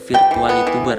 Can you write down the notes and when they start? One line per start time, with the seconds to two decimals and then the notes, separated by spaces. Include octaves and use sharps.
0.14 G3 G5
0.31 E3
0.49 B3
0.67 E3